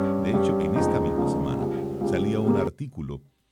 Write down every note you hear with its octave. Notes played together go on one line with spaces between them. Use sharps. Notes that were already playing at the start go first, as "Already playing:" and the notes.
Already playing: G2 G3 C#4
G2 G3 C#4
F1 F2 C#3 G#3 D#4
F1 F2 C#3 G#3 D#4
C#2 C#3 G3
C#2 C#3 G3
C#3 G3 A#3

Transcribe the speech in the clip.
De hecho, en esta misma semana salía un artículo